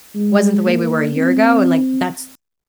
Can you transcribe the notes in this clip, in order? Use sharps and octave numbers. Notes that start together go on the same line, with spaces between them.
G#3
A#3
C4